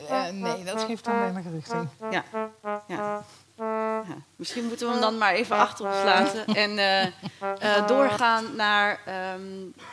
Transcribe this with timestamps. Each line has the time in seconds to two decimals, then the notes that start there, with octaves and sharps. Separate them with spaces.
0.11 C4
0.43 A#3
0.75 A3
1.07 A#3
1.70 A#3
2.02 A3
2.34 A3
2.65 G#3
2.97 G#3
3.60 A3
4.88 B3
5.52 G#3
5.83 G3
7.42 G3
7.74 G#3